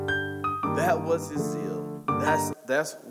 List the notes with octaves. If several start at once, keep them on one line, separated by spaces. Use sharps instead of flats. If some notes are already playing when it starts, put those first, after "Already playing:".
Already playing: G2 D3 G3
G6
D#6
G2 D#3 G3 A#3 D6
D3 F3 A3
G2 D3 G3 A#3 D6
A#5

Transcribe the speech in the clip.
That was his zeal. That's, that's,